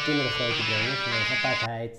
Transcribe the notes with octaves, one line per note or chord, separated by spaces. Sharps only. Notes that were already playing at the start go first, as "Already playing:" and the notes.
Already playing: D3
D#3
E3
G#3
G3
G#3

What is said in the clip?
kinderen groot te brengen. Vanwege apartheid